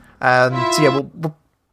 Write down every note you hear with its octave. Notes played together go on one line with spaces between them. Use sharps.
E4 F4 E5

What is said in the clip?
yeah. Um, so yeah, we'll, we'll